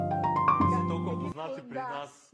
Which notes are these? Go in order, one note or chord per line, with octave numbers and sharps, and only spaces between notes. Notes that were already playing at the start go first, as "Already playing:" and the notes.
Already playing: G2 D3 F3 D#5 F5
G5
A#5
C6
D6
G2 F3 C6